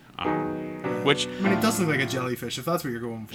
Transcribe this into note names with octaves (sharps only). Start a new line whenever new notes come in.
D#3 F#3 B3 D#4 G#4
B2 F#3 B3 D4
A2 F3 A3 D4 F4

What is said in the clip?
um yeah. which I mean, it does look like a jellyfish if that's what you're going for.